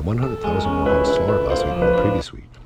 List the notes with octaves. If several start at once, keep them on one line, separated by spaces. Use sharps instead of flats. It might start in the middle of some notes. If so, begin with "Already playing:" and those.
A4
G#3
A#4
C#4
E4 B4
E4 B4
A4 B4
A#3 C5
F3
B4
D4